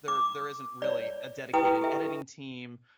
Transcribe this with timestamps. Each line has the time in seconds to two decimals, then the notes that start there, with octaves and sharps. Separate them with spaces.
0.08 D6
0.82 C#5 D5
1.53 E4 G4 B4 G5 D#6
1.81 G4 A4 E5